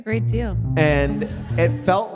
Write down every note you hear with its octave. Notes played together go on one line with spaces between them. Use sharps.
A#2
B1
A1
C3
A#1
G#3
E1
A#2
D4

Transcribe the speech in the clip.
great deal. And it felt